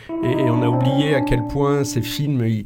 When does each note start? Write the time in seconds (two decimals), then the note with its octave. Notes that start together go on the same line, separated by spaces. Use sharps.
0.09 E4
0.23 E4
0.31 D#4
0.53 D4
0.73 C4
0.81 C#4
1.11 D4